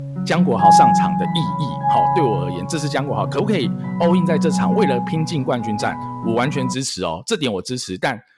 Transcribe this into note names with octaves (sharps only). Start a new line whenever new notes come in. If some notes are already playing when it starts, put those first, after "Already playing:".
Already playing: C#3
F#3
F#3
E3 G#5
G#3
G#3
E3 B5
C#3
G#3
G#5
C#3 B5
G#3
C#3
C#3 C#6
C#3
C#3
B2
B2
F#3
B2 B5
F#3
B2
G#3
G#3
G#3
B2
B2
G#3
B2 B5
B2
F#3
B2 B5